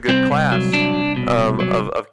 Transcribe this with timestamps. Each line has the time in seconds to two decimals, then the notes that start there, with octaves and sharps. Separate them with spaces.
0.08 C2 C4
0.31 C2
0.52 F#3
0.73 C2 D4
0.95 C2
1.16 B2
1.38 C2
1.60 F#3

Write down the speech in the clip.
good class um, of, of